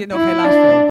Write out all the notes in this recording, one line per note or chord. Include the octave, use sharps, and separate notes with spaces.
E4
D4